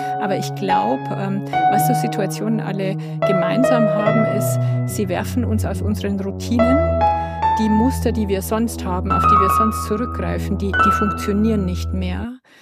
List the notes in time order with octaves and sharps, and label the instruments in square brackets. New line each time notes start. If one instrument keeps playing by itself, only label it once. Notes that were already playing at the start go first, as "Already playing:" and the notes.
Already playing: [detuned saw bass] C#3 [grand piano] F#5
[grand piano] G#5
[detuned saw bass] E3 [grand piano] F#5
[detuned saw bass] D#3
C#3
D#3
[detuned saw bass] D#3 [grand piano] E5
[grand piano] D#5
D#5
[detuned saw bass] B2 [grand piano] E5
[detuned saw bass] F#2
E2
F#2
[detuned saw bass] E2 [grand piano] E5
[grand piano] G#5
A5
E6
D#6
C#6
D#6
[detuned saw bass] E2
[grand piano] F#6
E6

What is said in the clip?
Aber ich glaube, ähm, was so Situationen alle gemeinsam haben, ist, sie werfen uns aus unseren Routinen die Muster, die wir sonst haben, auf die wir sonst zurückgreifen, die, die funktionieren nicht mehr.